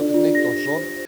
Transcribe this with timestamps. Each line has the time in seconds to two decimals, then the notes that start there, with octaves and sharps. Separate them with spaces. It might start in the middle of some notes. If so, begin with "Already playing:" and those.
Already playing: D4 F4 A4 D5
0.14 F4
0.35 G4 A#6
0.56 C5
0.76 C5